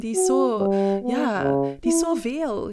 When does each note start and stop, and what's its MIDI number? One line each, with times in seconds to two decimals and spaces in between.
0.15 0.47 66
0.58 0.97 55
1.04 1.25 59
1.38 1.70 49
1.85 2.15 64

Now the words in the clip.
Die is zo, ja, die is zoveel.